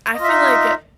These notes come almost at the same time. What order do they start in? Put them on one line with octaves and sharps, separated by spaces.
D#5 F4 E5 D#4